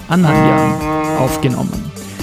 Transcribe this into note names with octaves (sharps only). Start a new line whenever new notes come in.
D#3
D#3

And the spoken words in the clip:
Ananjan aufgenommen.